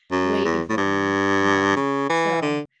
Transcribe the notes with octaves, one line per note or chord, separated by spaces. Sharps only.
F#2
E2
A2
G2
C#3
E3
D3